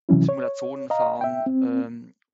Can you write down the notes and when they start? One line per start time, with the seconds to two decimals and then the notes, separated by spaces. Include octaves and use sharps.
0.09 C3 E3 F#3 C#4 E4
0.29 C#5
0.90 D#5 F5 A#5
1.21 E5 G5
1.46 C4